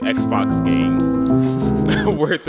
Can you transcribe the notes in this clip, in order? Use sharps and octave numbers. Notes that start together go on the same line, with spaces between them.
C4
A2
C4
A1
C4
C4
E3
C4
C3
C3
C#2
D#3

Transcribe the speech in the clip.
Xbox games worth